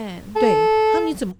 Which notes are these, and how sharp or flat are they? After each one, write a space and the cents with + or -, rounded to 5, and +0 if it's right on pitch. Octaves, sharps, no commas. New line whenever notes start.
A4 -15